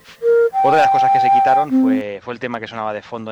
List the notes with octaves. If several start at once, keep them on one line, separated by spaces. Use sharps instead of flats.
A#4
G5
C4